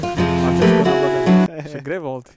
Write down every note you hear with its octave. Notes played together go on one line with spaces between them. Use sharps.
F4
F2 C3 F3 G#3 C4 F4
F3 A3 A#3 G4 B4
C4 E4 F#4 G#4
F#3 D4 E4 F#4 B4